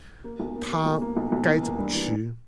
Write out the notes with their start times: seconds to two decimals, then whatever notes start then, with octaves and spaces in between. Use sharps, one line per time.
0.24 A#3
0.40 B1
0.55 A#3
0.70 A#3
0.86 B1
1.01 A#3
1.17 B1
1.32 B1
1.47 E3
1.63 A#3
1.79 G2
1.93 E3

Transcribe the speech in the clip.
它该怎么吃？